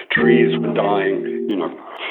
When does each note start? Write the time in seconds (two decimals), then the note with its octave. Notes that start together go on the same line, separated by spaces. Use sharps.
0.16 E3 A#3 B3 F4 G4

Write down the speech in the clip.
Trees were dying, you know.